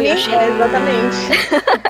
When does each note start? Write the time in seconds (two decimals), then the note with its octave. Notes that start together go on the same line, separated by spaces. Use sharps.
0.10 C3
0.24 B2 A3
0.71 G3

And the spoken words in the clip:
E eu achei, É, exatamente.